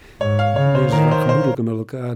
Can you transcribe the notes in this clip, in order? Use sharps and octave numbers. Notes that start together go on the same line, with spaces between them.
G#2 C#5
F5
C#3 C#5
C5
D#3 A#4
C5
C5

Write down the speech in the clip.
wees eens wat gemoedelijker met elkaar.